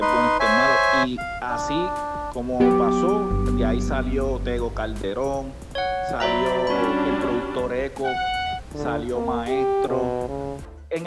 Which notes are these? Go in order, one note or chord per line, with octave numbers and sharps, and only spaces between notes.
D#4 B4 C6
C5 C#5 E5 G#5
F5
D4
F#3 B3 G4 D7
G1
C#5 F#5
F#3 C5 D5 E5 A#5 B5
G3 C#4 D4 F#4 B5
F#5
D3
A#3
G4
B2
C#3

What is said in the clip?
es bueno, este es malo. Y así como pasó, de ahí salió Tego Calderón, salió el productor Eco, salió Maestro. En